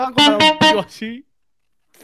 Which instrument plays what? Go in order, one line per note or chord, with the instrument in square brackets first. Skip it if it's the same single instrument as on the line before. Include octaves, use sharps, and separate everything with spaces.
[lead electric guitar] D4
D#4
D#4